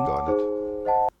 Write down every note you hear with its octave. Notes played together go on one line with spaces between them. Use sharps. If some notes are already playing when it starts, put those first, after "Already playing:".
Already playing: C#5 F#5 A5 D6
D#4 G#4 C5
C5 D#5 F#5 A5